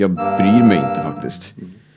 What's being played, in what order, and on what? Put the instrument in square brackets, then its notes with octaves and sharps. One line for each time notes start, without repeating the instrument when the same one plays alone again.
[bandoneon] G2 A#3 E6